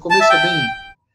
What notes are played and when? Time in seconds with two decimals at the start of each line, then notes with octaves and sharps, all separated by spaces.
0.11 A5
0.20 E5
0.30 G5